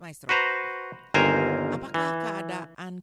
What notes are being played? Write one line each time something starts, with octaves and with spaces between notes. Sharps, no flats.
F#4 B4 C5 A#5
G1 D#2 A#4 C5 G#5 A#5
E3